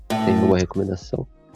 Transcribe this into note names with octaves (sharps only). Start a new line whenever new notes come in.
A2